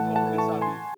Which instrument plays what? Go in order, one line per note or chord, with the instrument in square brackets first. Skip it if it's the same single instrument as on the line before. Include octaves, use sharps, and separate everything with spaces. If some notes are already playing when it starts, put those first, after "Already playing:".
Already playing: [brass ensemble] A2 E3 A3 [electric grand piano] F#5 A5
[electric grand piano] F#5 A5
A5 C#6
G#5 C6